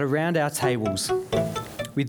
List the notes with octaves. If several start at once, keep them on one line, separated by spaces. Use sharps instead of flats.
F#4
E4
F#4
A2 E3 G4
A4
D5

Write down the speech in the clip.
around our tables, with